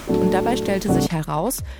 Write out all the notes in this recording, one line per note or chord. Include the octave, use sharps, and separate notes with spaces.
A2 F#3 A3 D4 F#4
C3 F#3 A3 D4 F#4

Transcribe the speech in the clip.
Und dabei stellte sich heraus,